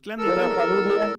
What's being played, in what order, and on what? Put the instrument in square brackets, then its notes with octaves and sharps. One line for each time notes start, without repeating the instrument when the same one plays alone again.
[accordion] E2 A4 A#4 E6